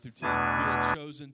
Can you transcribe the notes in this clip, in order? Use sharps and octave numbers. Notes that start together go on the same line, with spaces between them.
E2 B2 A3 D4 G#5